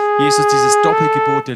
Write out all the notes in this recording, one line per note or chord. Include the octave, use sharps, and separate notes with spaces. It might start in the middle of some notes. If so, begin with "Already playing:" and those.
Already playing: G#4
A4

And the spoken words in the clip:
Jesus dieses Doppelgebot der